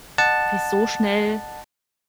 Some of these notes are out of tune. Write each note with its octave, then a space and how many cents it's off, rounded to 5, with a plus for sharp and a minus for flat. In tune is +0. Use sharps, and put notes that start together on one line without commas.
D#5 -40 F#5 -5 A5 +0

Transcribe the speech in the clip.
wie es so schnell